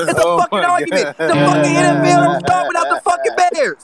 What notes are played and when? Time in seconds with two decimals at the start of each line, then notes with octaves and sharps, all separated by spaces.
1.34 D3 F3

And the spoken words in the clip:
It's a Oh fucking argument. God. The fucking NFL don't start without the fucking Bears.